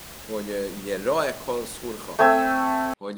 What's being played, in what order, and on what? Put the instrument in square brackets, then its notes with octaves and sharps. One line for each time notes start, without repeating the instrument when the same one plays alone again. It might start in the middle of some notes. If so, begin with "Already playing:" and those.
[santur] A3 C4 G#5 E6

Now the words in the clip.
hogy Jerae kol hogy